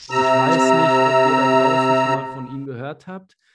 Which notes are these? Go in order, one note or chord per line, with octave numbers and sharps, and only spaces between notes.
C3 A#5 E6